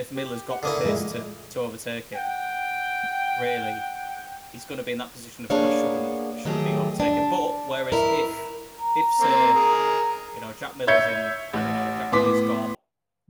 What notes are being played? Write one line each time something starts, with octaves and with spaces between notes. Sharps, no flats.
G4
F#5
D3 A#3 E4 D#6
A#2 G#3 D#5 E5
F#5 G5
A#3 B3 D4 G#4 C#5 F5
D#3 F#3 A3 G4 G#4
D4
E3 E4 A#4
A#5
A#3 C4
G#4 A#4
C#5 E5 G6 G#6 C#7
A1
A2 B3 C6 D6 B6